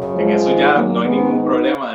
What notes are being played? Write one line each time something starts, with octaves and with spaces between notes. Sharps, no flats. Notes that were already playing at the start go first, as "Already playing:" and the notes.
Already playing: F#2 C#3
F3 G#3
G#2 D#3
F#3 A#3
G#2 D#3 G#3 B3
B3 D#4